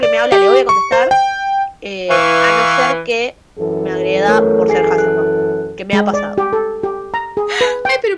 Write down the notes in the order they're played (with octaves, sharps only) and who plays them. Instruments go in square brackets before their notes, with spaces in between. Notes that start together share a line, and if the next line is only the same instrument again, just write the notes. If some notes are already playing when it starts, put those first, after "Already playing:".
[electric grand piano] D5
G4
C#6
C5
G5
[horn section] E3 [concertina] F5 C#6
[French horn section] F#2 E3 A4
[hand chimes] A3 A#4 C#5
G#4 G#5 C7
F#6
[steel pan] G#3
D5
G4
A4
G4
A#5
G#4
B4
G5